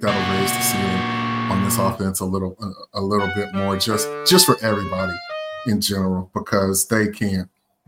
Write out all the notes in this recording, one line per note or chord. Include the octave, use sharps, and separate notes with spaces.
A#2 F#4
F#5
G3
D3
A5
C#5
F5
D#5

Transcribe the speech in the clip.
that'll raise the ceiling on this offense a little a, little bit more, just just for everybody in general, because they can't